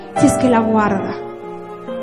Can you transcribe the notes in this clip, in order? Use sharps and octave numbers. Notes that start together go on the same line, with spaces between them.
A2 G3 B3 D4 E5 G5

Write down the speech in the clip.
si es que la guarda.